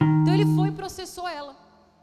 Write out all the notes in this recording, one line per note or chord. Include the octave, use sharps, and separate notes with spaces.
D#3